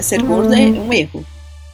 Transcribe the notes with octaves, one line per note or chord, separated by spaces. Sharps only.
A#3
C4
A3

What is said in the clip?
Ser gordo é um erro.